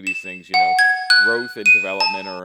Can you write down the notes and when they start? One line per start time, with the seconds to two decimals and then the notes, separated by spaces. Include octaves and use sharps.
0.07 E7
0.54 F#5
0.79 G#6
1.10 F#6
1.66 D#7
2.00 A5